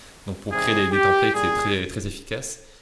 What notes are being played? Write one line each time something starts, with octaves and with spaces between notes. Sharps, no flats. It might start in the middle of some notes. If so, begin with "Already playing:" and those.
C3 D#3 G3 G#4
G4
A#2 G3 G#4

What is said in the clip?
Donc pour créer des, templates, c'est très, très efficace.